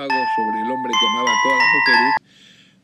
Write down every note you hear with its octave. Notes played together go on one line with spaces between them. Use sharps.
A5 A6
C6 C7
B5 B6
B6
A#5 A#6
G#6
A5 A6